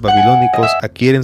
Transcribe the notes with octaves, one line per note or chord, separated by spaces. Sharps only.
F#5
G#5
D#5
E5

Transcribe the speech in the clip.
babilónicos adquieren